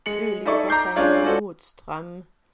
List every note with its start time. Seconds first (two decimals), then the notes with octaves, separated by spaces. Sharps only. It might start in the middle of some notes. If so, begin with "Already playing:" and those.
0.06 G#3 C#7 F#7
0.45 D#4 E4 A4 D5 C#6
0.69 A#5 D6 G6 C7
0.96 G#3 C#4 D4 F4 C#5 F5
1.23 C#4 D4 F#4 A4 C5